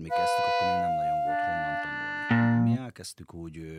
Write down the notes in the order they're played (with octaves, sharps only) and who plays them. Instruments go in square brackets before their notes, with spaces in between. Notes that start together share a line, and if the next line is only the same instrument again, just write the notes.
[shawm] B4 [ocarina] F5
[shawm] D4
[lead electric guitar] A#2